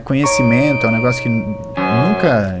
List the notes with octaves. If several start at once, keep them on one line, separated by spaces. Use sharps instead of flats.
D#4 C#5 A#5 C#6 D7
F#2 C5 G#5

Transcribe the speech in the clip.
Conhecimento é um negócio que nunca.